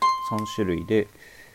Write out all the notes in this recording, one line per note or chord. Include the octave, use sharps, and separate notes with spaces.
C6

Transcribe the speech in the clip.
3種類で